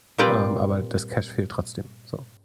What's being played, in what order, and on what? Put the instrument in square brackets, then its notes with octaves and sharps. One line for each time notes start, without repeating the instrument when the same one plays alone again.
[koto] A#2 G3 C4 G4 B4 D5